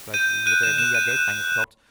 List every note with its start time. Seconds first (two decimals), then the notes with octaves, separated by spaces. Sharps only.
0.14 G6 D#7
0.46 F#6 D#7
0.63 E7
0.78 F#6 E7
0.95 D#7
1.11 F#6
1.44 F#6